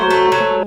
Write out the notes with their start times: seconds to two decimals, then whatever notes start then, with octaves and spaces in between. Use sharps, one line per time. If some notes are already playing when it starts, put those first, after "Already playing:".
Already playing: F#3 C5
0.10 A3
0.32 F#3